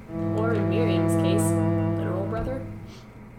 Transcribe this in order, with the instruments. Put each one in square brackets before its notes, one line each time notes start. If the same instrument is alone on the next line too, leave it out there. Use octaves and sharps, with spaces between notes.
[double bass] G#2 E3